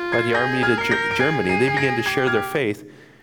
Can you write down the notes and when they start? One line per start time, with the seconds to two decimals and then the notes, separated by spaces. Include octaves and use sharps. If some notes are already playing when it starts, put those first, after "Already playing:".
Already playing: F4
0.12 G#6 C7
0.34 G#4 G6 A#6
0.63 F6 G#6
0.77 A#4 C7
0.91 G6 A#6
1.11 D7
1.20 G#4 G#6 C7
1.49 C7 D#7
1.68 C7
1.77 A#6 D7
2.06 G4 G#6 C7
2.27 F6 G#6